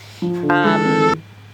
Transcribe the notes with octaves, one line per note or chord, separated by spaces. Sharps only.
F3
D3
G#3 A4
C4